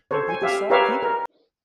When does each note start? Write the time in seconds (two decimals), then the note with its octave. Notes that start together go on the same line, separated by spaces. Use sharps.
0.11 A4 C5 C#5
0.29 G#5
0.42 G4 E5 F5
0.70 G4 A#4 B4 C#5 E5 F5
1.02 A#4